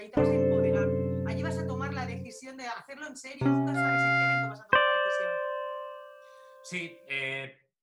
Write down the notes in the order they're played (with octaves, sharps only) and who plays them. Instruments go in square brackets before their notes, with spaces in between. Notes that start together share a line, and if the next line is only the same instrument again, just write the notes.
[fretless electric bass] F#2 C3 D4 [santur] A4 C5
[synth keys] C3 C#4
[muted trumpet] F5
[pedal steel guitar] C5 D5